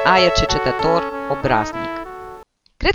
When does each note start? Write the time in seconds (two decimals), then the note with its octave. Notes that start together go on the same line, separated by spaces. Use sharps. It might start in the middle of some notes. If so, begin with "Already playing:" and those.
Already playing: A4 C#5 E5
0.17 A4 C#5
0.48 F#4 A4
0.79 C#4 A4
1.11 C#4
1.42 D#4
1.73 E4
2.05 F#4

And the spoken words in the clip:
aer cercetător obraznic. Cred